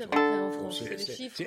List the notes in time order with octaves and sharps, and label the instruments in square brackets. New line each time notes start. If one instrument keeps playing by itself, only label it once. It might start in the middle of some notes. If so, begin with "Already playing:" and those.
[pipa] D3 A4